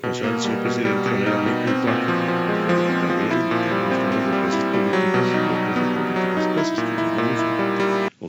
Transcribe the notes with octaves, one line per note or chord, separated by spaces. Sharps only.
B2
A#3
G3
B2
G3
B2
D#4
B2
C4
A#2
F3
F3
G#3
F3
C4
F3
E4
A#2
G3
C4
C4
G3
E4
G3
F#3
B2
D#4
F#3
B3
B3
F#3
D#4
E4
A#2
E4
A#2
E4
G3
G3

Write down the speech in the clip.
como señala el señor presidente, de manera muy puntual, que también tenemos problemas de presos políticos y otros de políticos presos, que no es lo mismo. O